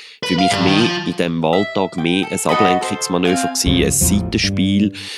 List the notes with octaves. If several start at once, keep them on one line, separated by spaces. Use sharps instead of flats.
B4
F5
G2
D#3
F3
E5
G5
A4
F#4 A4 D#5 B5
A4 C5
C4 F5 G#5
C2 F#2 C#3 F3
A1 E2 F3
G2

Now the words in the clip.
für mich mehr in dem Wahltag mehr ein Ablenkungsmanöver gewesen, ein Seitenspiel,